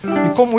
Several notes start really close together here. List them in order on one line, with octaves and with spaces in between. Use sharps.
G3 E4 G4 D4